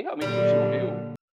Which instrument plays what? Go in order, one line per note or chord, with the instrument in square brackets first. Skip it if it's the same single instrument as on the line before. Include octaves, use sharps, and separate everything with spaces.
[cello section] A#2 D3 F#3 [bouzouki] G3